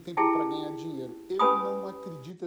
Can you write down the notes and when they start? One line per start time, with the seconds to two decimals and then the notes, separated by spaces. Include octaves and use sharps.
0.17 E4 G4 G#4 G5 A5
1.39 C#4 G4 B4 G#5 B5 D#6